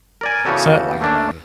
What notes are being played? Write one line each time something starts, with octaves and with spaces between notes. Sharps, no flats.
A#4 D5 G#5
C#3 E3 B3 F#4 G4 A4
A3 A#3 C#4 D4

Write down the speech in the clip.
Dat zijn wel Eh, lange dagen.